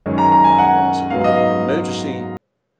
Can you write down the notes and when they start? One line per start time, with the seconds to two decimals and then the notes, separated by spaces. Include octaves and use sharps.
0.06 F#2 D#3 G#3 C#4
0.18 A#5
0.32 A#5
0.44 G#5
0.58 F#5
1.10 G#2 F#3 B3 F5
1.24 D#5